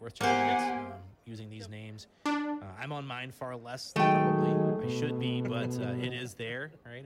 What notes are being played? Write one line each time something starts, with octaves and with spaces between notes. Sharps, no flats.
A#3 B3 G4 C5 F#5 G#5
D4
D#3 F#3 G#3 A3 G5
B2